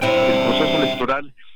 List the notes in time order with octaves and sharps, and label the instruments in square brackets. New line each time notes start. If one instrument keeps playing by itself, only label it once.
[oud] G2 C4 E4 [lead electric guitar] E5 G5